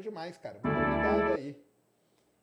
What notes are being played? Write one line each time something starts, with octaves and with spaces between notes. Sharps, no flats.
D2 E4 A4 D5
G#3